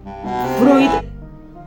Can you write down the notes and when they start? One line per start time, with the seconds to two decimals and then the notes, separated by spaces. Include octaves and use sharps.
0.04 G2
0.24 B2
0.44 C3
0.65 D3
0.80 E3